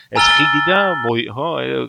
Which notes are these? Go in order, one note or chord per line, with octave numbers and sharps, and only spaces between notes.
G#5 A#5 E6 F6 A6 G7